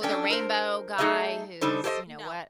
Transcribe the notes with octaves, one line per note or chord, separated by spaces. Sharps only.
C#4 D4 A4 G5
A#4 C5
A3 D#4 G#4 A4 D#5 E5
C#3 G3 D4 D#4 A4 C5
G4 A4 C5 C#5 D#5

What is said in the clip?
the personally am. Rainbow guy who's you know No, what?